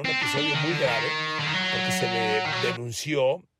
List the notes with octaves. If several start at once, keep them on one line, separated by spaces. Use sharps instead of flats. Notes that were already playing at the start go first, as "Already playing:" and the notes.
C4
D4
D4
D#3
D3
D#3
D3
D#3
F#3
D#3
F#3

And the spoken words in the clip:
un episodio muy grave porque se le denunció